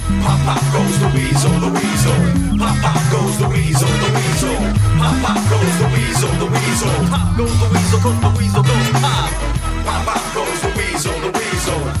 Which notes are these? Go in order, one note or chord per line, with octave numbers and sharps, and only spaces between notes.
G3
C#3
C4
C#3
G3
C#3
C4
C#3
F3
C#4
G#3
C3
F3
C#4
G#3
C3
D#3
C3
G#3
C3
D#3
C3
G#3
C3
D#3
C4
G#3
G#2
D#3
C4
G#3
G#2
F3
C3
A#3
C3
F3
C3
A#3
C3
F3
G2
A#3
G2
F3
G2
A#3
G2
G3
C3
A#3
C3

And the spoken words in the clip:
Pop, pop goes the weasel, the weasel. Pop, pop goes the weasel, the weasel. Pop, pop goes the weasel, the weasel. Pop goes the weasel, cause the weasel goes pop. Pop, pop goes the weasel, the weasel.